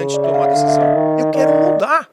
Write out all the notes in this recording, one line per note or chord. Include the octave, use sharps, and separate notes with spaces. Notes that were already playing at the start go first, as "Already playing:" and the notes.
Already playing: C#3
D5
E5
F5
F#5
D3 F5
E5
D#5
D#3
D#3 D5
D#5
D5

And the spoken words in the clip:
antes de tomar a decisão? Eu quero mudar.